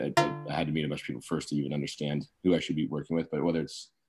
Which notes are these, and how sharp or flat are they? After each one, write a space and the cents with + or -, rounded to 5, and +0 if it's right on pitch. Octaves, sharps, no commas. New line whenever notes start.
D3 +10 F4 -30 A#5 +0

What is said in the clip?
I, I, I, had to meet a bunch of people first to even understand who I should be working with, but whether it's